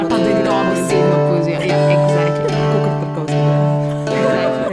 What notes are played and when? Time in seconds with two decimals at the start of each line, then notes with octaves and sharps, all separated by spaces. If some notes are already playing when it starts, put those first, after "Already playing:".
Already playing: E4 G4
0.10 C3 A3
0.50 C5
0.90 D3 G3 A4
1.69 D3 G3 G4
2.08 A4
2.48 D3 A3 G4
3.28 D3 A3
4.07 C3 A3